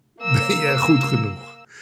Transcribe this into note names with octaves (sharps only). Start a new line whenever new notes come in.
A#3 E6